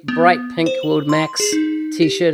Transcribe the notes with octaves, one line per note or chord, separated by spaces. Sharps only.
B3
C5
F#7
C6
G#4
D#4
G4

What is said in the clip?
bright pink world max t-shirt